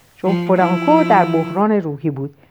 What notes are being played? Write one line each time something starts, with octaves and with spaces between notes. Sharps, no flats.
F3
F3 E4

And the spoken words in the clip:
چون فرانکو در بحران روحی بود